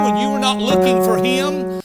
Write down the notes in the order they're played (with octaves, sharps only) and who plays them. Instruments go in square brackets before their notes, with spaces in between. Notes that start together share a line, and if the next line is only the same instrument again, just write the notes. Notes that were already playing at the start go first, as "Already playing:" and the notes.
Already playing: [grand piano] G#3 G#4
F#3 F#4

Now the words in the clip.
when you were not looking for Him,